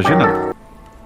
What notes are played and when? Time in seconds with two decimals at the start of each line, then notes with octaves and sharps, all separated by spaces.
0.04 F#2 D#3 F#3 G4
0.24 A4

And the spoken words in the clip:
žena,